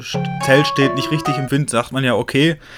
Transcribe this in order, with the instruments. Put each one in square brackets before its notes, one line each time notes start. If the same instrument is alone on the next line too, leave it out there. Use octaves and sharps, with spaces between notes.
[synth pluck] C#3 F3 [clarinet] G5
[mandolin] C#5 C#6 [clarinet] G#5
[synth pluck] F4 E5 [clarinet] D5
[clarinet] E4
E4
[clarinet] F#4 [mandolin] D#5 F#5 D#6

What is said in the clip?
Zelt steht nicht richtig im Wind, sagt man ja, okay,